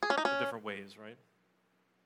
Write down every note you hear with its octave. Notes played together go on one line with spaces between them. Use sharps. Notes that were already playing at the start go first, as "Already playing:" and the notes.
G#4
C#4
D#4
C#4